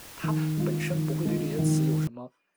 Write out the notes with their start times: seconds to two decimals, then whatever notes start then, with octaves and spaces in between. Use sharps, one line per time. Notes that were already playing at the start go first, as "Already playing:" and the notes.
0.23 D#3
0.57 G#3 F4
0.91 D#3
1.25 G#3 F4
1.59 D#3